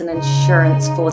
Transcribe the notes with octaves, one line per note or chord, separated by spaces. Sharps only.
C#3 D#4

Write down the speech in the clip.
an insurance for